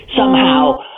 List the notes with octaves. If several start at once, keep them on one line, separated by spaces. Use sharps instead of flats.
C4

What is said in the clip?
somehow